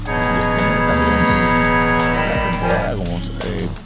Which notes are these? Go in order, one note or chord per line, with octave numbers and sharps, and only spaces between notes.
B2 E3 B3 D#4 G#4 C#5
C#2 D#3 G3 D#5 G5 B5
A#2 F3 G3 A#4 G5 G#5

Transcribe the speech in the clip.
este mes también y la temporada, como eh,